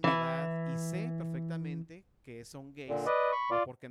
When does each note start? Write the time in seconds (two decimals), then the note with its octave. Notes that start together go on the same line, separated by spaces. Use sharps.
0.04 E3 E4
2.89 A#2 D3
3.06 B4 D5 D#5
3.32 B5 C#6
3.51 F4 D5